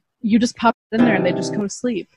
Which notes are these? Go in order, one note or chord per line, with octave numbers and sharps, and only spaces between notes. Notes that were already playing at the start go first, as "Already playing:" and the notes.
C3 D#3 E3 D4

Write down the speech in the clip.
you just pop in there and they just go to sleep.